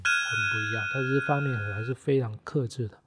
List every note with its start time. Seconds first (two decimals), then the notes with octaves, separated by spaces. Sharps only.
0.05 F6 F#6 G#6 D#7 E7